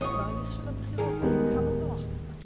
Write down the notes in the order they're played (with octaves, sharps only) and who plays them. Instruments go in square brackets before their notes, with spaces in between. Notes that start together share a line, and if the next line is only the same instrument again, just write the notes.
[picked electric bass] A1 [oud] D2 C#5 D#5 [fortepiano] C#6 D#6
[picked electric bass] G#1
[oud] D#3 A#4 [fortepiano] G#4
[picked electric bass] D#2 [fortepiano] G3 G#3 B3
[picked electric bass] D1 D#2